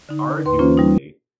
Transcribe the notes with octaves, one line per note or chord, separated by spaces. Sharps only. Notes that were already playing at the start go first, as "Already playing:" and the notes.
D3 D#4
D#2 B4 C6
E3 A#3 C#4 F4 C5
G3 D#4